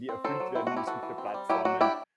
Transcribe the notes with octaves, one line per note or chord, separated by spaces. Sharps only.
C4
F#3 A4 C5
F#3
C4 E4
F#4
A3
E4 G4
E3 F#4 A4
E3
C4
G3
F#3 E4 G4
F#3 F#4
D4 E4 G4